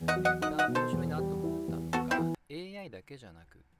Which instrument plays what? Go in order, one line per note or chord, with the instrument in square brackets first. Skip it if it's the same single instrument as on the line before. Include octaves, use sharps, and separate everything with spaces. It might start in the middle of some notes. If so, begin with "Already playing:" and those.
Already playing: [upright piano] E2
[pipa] D#5 F#5
[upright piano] F#3
[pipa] D#5 F#5
[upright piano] D#4 [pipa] D#5 F#5
[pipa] D#5 F#5
[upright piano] B2
[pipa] A4 C5
[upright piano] E2
G3
E4
E2
[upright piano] B3 [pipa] F#4 A4
[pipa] C4 E4
[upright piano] E3